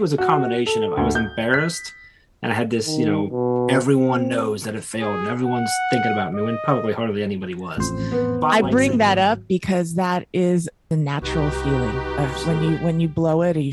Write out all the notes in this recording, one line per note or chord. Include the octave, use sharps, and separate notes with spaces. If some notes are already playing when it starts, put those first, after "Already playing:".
F#4
A4
D2
G6
B6
D#3
B2
C4
G#4
F#5
D#5
A1 F2 C5
B3
G#1 F#3
C2 D#4 F#4 G4 B4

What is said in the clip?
it was a combination of I was embarrassed and I had this, you know, everyone knows that it failed and everyone's thinking about me when probably hardly anybody was. I bring that up because that is the natural feeling of Absolutely. when you when you blow it or you